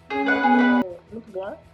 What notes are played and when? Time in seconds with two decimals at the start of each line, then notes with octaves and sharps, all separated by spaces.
0.10 C#4 G#4
0.26 B4 F#5
0.43 B3 G#4
0.59 B4 F#5